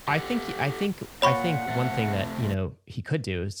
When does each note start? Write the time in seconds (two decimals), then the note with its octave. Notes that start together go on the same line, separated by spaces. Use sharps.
0.08 G4 A4 F#5
1.22 A#2 C#5 F#5 B5 C#6
1.67 C3 A3